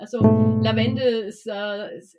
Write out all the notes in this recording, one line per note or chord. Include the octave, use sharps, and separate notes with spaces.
G#2 B2 A3